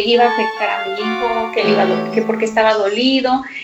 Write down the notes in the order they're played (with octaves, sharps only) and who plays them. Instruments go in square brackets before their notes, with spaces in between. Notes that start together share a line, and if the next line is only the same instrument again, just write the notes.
[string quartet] A4 A5 C#6
F5
F4 F#4 D6
E3 G#3 A3 F#4 G4 C#5
A3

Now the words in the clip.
iba a afectar a mi hijo, que, iba, que porque estaba dolido,